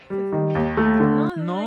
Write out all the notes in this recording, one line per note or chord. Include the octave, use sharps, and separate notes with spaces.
G3
D#3
D#2
A3
D3